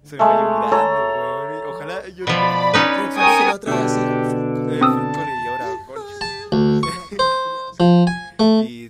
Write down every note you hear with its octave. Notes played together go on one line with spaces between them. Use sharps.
G#3 A3
A4 C#5 A#5
B2 F3 D5 B5
C#4 D#4 B4
A#4 G5 G#5 C#6 D#6
B2 D3 D4 G4
C4 A5 D#6 E6
A5
D2
C#6
C5
F3
G#5
A3